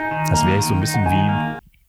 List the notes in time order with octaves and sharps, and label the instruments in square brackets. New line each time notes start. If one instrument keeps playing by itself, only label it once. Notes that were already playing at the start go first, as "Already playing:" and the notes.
Already playing: [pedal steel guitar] D#4 [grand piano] G#5
[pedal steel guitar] D#3
[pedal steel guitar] A#3 [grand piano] A#5
[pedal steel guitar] D#3
D#4
[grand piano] F#5
[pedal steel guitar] D#3 [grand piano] G#5
[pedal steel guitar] A#3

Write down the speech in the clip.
Als wäre ich so ein bisschen wie